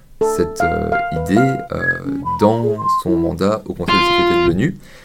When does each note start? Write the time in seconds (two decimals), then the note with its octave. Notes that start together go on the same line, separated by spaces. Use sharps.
0.21 A4
0.60 F5
0.92 F5
1.16 B4
1.37 F5
1.81 G#6
2.04 C#4
2.24 B5
2.40 A#5
2.63 G#4
2.78 C6
3.06 E4
3.89 F4